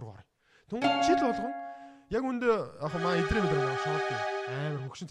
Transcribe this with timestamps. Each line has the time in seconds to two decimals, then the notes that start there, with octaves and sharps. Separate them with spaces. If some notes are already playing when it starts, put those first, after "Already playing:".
0.82 C#4 F5
2.80 G4 D#5 F#5 G#5